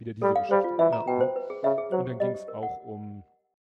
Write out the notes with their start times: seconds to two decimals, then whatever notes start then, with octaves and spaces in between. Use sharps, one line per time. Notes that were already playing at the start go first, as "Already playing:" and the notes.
0.22 G3 A4
0.36 F5
0.50 G3 C5
0.64 F4
0.79 E3 E5
0.93 A#5
1.07 B2 G5
1.21 C5
1.36 B4
1.50 G#4
1.63 C#3 E5
1.78 G#4
1.92 F#3 C5
2.06 G4
2.20 G3 D#5
2.35 G4
2.48 A#4
2.63 F#5